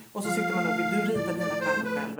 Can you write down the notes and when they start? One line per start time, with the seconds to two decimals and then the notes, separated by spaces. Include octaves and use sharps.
0.24 F3 F5
0.54 A3
0.85 F3
1.15 A2 D5
1.38 D5
1.46 A3
1.60 C5
1.76 A3
1.84 B4